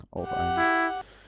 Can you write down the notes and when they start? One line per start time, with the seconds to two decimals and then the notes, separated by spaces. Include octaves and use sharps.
0.22 G4 F#5
0.57 E4